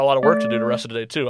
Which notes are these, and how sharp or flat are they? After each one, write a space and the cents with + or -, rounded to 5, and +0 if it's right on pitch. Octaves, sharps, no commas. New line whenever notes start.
A3 -5 D5 -25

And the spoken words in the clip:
a lot of work to do the rest of the day too.